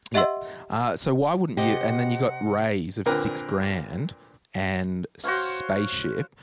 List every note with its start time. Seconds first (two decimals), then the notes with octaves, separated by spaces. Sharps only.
0.14 G4 D#5 E5 F#5 C6 E6
1.57 C3 G4 D#5 F#5
3.06 A#2 D3 C4 A#4 B4
5.24 F#4 C5 C#5 F5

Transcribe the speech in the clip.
Yeah. Uh, so why wouldn't you? And then you got Raise of six grand and Spaceship.